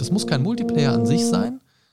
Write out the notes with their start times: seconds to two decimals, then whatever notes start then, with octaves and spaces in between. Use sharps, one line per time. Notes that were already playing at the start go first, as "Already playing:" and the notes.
Already playing: A#2 F3 A3
0.19 A#3
0.55 A2 F3 A3 A#3